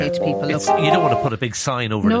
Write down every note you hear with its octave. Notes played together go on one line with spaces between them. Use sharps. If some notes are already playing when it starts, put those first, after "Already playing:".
Already playing: F3
G2
G#3 G4
F4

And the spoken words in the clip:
say to people, "Look, it's, you don't want to put a big sign over no,